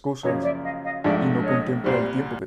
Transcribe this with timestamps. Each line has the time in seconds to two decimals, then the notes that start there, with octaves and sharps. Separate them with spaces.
0.23 F#2 C#3 F3 A#3 C#5 D#5
0.44 D5 E5
0.63 D#5 F5
0.83 D#5 F5
1.04 A#1 G#2 F3 A3 D4 D5 E5
1.45 C#5 D#5
1.84 C2 A#2 G3 C5 D5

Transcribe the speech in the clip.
cosas y no contempla el tiempo que